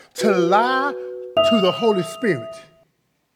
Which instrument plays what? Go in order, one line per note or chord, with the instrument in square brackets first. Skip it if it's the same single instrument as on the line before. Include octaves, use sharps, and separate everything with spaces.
[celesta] F#4 B4
[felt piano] E5 [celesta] D#6 F7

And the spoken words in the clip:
to lie to the Holy Spirit